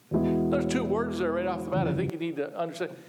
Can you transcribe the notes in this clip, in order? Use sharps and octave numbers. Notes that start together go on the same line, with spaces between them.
E2 B2 G#3 B3 E4
G1 F2 C#3 E3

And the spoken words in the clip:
There's two words there right off the bat I think you need to understand.